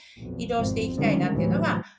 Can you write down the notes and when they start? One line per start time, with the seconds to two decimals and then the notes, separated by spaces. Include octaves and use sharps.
0.17 B1 F2
0.56 G#1 F2 G#2 B2 C4
0.98 D3 D#3 F3 G3 G#3 C#4
1.32 D2 A2 C3 E3 F#3